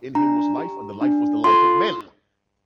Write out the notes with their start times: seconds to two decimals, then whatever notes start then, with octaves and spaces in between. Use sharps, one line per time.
0.15 D4 A#5
0.58 G4
1.01 D4
1.44 F4 A4 C6